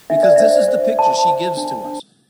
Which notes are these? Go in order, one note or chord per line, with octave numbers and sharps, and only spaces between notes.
D4 E5
D5
C5 E5
C5
C5 A5
C5
D4